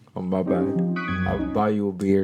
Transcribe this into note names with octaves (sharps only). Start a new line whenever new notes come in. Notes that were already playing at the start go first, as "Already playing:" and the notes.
C4 C#4 D#4 G4
F3
C#6 D#6 F#6 B6 D7
F#2 C4 G#6
C2
C#4 D#4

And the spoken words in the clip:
I'm my bad. I'll buy you a beer.